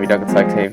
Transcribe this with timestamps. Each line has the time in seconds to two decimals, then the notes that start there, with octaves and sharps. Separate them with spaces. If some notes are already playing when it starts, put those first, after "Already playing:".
Already playing: G3 A#3
0.28 F3 G#3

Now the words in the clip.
wieder gezeigt, hey,